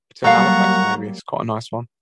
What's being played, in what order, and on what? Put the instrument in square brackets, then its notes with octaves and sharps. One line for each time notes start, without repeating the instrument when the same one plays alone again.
[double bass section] F#3 G3 A#3 [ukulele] A4 F5 [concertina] F#5 A#5 C#6